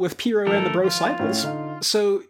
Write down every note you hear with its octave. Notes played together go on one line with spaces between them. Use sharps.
G#1 F3 A3 A4 A#4
F4
A2 C#4
D3 D#4 F5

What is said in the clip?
with Piro and the Bro Disciples. So